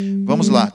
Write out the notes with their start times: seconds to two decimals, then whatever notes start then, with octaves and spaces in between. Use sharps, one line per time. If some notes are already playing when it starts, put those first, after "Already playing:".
Already playing: G3
0.30 A3
0.41 G3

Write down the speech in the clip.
Vamos lá.